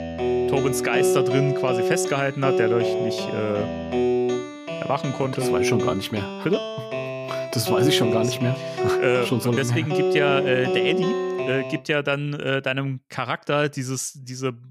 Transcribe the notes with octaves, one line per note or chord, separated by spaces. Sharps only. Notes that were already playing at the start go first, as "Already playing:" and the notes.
Already playing: E2
B2
D4
F#3
E4
F#3
D4
F#3
A2
G3
E2
B2
D4
E3
D4
B2
D4
G3
A3
C3
E4
F#3
C3
E3
F#4
G3
D4
F#3
G2
F#3
C4
C3